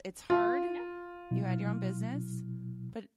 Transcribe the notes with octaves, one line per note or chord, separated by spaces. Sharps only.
F4
B2 F#3 E4